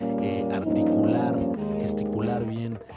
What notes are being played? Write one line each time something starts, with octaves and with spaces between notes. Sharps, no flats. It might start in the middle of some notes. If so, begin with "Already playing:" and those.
Already playing: A#2 G3 A#3 C#4
G2 F3 A#3 C#4 D#4
D#2 D#3 G#3